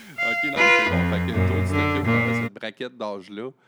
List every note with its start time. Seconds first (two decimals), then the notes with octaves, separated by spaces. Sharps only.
0.17 F5
0.57 F4 B4
0.89 F2
1.31 F#2 A#2
1.70 D3
2.05 A#2